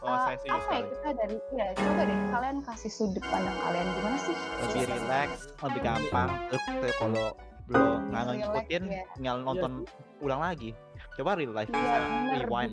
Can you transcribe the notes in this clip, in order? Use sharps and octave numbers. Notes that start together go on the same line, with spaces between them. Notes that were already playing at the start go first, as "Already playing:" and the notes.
C#5
G#4 G#5
G#1 D#2 C3 G3 G#4
F#2 E3 F#5 C6 F6 G6
C#4
D2
C5
F#2
F4
G#5
C4
C#5
A2
E5
C#3 G4 C5 D#6 F#6
D3 G#5